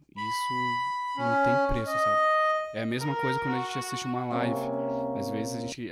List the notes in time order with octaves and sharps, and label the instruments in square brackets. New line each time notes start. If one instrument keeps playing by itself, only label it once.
[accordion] B5
C#4
D#5
[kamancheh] A#4
F#4
[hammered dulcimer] C3 A#3 C#4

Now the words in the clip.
Isso não tem preço, sabe? É a mesma coisa quando a gente assiste uma live. Às vezes a gente,